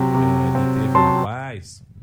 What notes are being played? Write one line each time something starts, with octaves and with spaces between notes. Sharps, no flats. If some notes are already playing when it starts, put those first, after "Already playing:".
Already playing: C3 F#3 C4
C3
C4
F#3 A5 C6